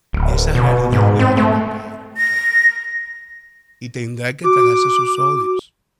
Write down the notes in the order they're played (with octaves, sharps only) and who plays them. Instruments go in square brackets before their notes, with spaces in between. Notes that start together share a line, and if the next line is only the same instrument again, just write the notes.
[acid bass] D1
B2
G#2
C4
A3
[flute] A#6
[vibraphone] F#4 [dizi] D6